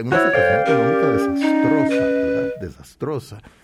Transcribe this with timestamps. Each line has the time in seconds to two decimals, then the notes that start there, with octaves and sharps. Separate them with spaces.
0.12 E4 F#4 C5 C#5
0.33 A4 C5 D5 F5 G5
0.66 C#4 G4 A#4
1.42 D#4 D#5
1.90 B4